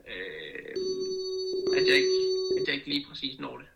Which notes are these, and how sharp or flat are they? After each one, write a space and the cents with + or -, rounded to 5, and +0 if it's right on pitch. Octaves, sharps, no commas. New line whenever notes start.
F#4 +25
F#4 +25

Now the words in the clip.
Øh, at jeg ikke at jeg ikke lige præcis når det.